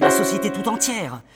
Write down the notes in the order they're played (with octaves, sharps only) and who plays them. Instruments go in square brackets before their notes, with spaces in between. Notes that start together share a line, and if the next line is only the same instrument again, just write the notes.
[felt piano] C#4 E4 F#4 C5